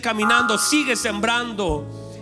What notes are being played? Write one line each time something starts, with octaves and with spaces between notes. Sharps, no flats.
G#5 C6 D6 D#6 F6 F#6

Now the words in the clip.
caminando, sigue sembrando.